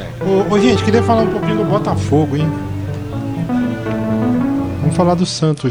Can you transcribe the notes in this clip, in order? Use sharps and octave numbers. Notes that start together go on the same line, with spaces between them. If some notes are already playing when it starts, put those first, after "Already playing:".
E3 B4
A4
E3
G4
G2
A4
G2 G4
E3 F#4
E3 E4
D3
G2
D3
G2 D4
G2
D3
A2 C#4
E3
B3
A2
A2 A3
A3
A2
B3
E3
C#4
F#2
E3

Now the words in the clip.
É. Ô, ô, gente, queria falar um pouquinho do Botafogo, hein? Vamos falar do Santos.